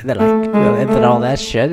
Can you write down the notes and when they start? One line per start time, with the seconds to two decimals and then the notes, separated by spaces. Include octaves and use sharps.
0.19 A3
0.53 G#3
0.88 A3